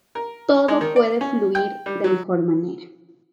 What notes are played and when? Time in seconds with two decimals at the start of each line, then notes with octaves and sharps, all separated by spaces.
0.15 A#4
0.68 G#3
0.81 D#3
0.96 D5
1.21 C#4
1.55 G5
1.86 G3
2.04 F#3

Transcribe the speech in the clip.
todo puede fluir de mejor manera,